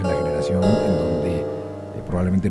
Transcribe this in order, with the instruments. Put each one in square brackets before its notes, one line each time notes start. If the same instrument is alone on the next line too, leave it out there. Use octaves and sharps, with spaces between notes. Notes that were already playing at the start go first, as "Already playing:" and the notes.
[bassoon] D2 [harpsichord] C#4
[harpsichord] G2 D#3 G#4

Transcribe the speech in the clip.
en la generación en donde eh, probablemente